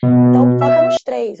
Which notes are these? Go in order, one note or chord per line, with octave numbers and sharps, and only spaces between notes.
B2
E5